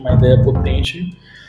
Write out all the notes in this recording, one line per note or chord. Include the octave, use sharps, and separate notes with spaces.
C2 G#2 D#3 A3
C2 F2